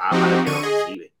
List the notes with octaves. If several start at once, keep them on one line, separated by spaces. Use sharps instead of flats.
F3 C4 D#4 F#4 G4
D3 C#6 D#7
G#4 D#5